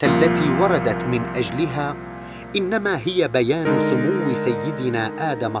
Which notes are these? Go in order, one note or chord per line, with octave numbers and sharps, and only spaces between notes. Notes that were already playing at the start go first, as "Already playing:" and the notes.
C2 A#2 F3 A#3 F4
D3 G#3 D#4 A#4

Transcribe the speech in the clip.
التي وردت من أجلها إنما هي بيان سمو سيدنا آدم